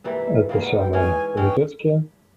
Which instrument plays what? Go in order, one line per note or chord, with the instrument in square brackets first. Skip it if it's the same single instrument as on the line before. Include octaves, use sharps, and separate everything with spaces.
[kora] G#2 E3 G3 A#3 [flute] E5
[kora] G#2 E3 G3 A#3 [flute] F5
[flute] F#5
G5
[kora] E3 G#3 C#4 [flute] G#5
[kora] E3 G#3 C#4 [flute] G5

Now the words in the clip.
это самое камітэцкие